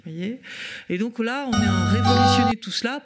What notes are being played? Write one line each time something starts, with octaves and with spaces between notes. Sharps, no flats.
G2 A#3 D#5 F#5
B3 F#4 G5